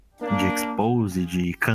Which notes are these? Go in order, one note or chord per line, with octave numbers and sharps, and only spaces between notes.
A#3 D4